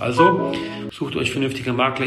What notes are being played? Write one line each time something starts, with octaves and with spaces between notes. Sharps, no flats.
A#2 B4
G#3 C#4 E4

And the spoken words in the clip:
Also sucht euch vernünftige Makler.